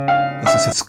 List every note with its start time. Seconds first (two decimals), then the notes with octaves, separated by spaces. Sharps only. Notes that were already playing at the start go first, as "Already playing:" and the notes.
Already playing: C#3
0.08 F5
0.46 E5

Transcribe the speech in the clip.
Das ist jetzt